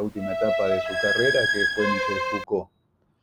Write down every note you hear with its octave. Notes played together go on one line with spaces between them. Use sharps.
E5
G#6
C5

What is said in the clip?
última etapa de su carrera, que fue Michel Foucault.